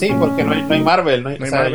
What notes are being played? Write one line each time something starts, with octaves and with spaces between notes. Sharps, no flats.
A#2 F#3 A3 C#4
A#2 F3 A3
C#3 F#3 A3 D#4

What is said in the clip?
Sí, porque no hay, no hay Marvel, no hay, No hay o sea, Marvel.